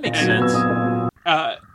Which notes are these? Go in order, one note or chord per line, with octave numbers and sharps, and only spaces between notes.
A#2 A#6
G#6
F#3
G#6
B3
E6
A#2 D#6
A#2
F#3